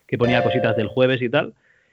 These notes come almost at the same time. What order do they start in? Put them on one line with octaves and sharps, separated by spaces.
D5 F5 C5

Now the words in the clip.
ponía cositas del jueves y tal.